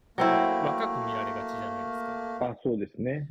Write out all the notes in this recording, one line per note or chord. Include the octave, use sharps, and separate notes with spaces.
F#3 A3 A#3 C4 E4